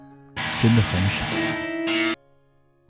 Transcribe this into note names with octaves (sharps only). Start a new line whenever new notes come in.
D#2 A2
D#4 E4
A#2